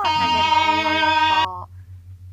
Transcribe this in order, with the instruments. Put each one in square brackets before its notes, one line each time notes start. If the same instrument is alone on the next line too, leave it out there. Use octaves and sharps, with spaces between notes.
[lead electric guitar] D#4